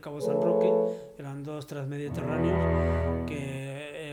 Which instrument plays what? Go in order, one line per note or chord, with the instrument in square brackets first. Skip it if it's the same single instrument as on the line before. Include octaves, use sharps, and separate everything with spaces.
[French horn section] F3 A3 G#4 A4 B4 C#5
[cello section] E2 B2 B3